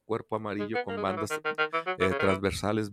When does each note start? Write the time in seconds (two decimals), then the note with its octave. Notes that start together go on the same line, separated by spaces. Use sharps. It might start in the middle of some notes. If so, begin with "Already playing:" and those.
0.59 G#3
0.74 B3
0.88 A#3
0.97 G#3
1.07 F#3
1.16 E3
1.30 D#3
1.45 D#3
1.58 D#3
1.73 E3
1.86 F#3
2.00 E3
2.11 C#3
2.19 D#3
2.29 E3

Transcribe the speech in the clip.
cuerpo amarillo con bandas transversales